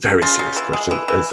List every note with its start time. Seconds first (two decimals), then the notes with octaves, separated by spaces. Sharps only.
0.22 C#3 F4
0.39 C#3
0.56 E3
0.73 G#3
0.91 E3
1.08 E3